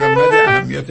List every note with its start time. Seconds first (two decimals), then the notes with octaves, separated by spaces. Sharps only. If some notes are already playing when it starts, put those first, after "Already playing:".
0.01 A4
0.16 B4
0.31 A4
0.47 G4